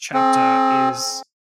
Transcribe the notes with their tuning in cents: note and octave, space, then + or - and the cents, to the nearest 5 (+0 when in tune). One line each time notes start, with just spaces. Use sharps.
C4 +20 G#4 +45